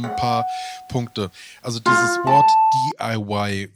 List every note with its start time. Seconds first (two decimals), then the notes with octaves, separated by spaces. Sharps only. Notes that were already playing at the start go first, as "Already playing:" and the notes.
0.04 F#5
1.86 F4
2.27 A5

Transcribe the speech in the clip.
ein paar Punkte. Also dieses Wort DIY,